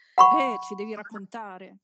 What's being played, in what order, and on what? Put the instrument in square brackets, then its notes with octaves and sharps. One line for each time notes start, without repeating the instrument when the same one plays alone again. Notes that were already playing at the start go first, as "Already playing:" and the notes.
[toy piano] F#5 B5 C#6